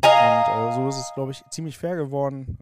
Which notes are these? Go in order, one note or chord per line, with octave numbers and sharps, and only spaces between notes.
D#5 F5 G#5 A#5